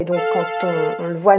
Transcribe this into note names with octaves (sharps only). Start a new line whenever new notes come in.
A4 F5